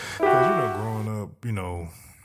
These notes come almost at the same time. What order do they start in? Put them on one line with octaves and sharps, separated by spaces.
E4 G4 F#4